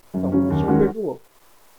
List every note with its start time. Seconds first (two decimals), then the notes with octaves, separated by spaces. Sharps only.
0.14 F#2
0.32 C#3 F#3 C#4
0.50 D#2
0.68 D#3 G#3 C#4 F#4